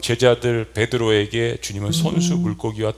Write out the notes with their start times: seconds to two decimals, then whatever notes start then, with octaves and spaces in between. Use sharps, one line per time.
1.89 E3
2.01 G#3
2.12 F3